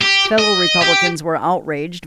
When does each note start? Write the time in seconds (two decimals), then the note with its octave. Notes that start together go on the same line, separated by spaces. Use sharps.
0.01 G4
0.38 D#5
0.81 G4